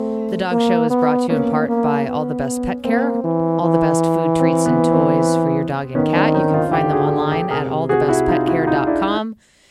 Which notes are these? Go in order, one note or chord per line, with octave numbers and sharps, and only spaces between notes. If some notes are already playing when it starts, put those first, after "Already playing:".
Already playing: A3 C4
A#3
B3
A#3 B3 C#4
A#3
B3
A#3 C4
E3
E3
C4
B3
C4
D#3 B3 C#4
C4 D4
C#4 D#4
D#4 F4
D3 F4 G4
F#4 G#4
G4 A4
C3 G#4 A#4
F#4 G#4
E4 F#4
D#4 F4
E4 F#4
D#4 F4
D4 E4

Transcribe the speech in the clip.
The Dog Show is brought to you in part by All the Best Pet Care, all the best food, treats, and toys for your dog and cat. You can find them online at allthebestpetcare.com